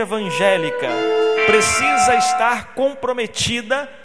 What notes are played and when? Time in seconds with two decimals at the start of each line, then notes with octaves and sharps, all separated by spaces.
0.22 B4 B5
0.88 E4 A4 F5
1.37 A3 C4 G4 E5 E6
1.82 F#5